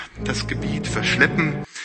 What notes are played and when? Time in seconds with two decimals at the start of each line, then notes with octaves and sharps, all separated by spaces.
0.16 A1 G#3
0.54 A#1 D3 E3 G#3
0.84 B1 A#2 D#3 F3 F#3
1.25 B2 D3 G3 G#3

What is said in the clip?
das Gebiet, verschleppen